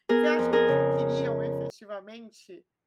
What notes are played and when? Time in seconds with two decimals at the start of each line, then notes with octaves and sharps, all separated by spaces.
0.09 B3 G#4 A#4
0.39 F2
0.53 G#4 A#4
0.68 C#3